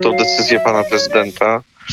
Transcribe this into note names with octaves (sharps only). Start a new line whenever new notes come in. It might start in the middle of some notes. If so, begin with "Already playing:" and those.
Already playing: F#3
F5
D#5
E5
D#5
C#5
D5